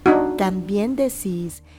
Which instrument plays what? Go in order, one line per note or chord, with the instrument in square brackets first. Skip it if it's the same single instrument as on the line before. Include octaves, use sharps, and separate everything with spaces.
[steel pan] D4 D#4 F#4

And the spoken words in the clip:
También decís,